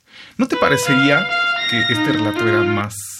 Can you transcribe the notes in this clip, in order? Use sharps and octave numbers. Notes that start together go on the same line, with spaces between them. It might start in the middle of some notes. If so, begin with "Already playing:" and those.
B4
F5
F5
A#6
D#4
F4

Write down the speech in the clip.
¿No te parecería que este relato era más